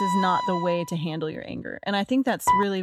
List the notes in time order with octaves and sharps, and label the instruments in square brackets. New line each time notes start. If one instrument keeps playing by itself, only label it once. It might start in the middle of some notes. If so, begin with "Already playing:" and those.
Already playing: [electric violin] B5
[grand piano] B5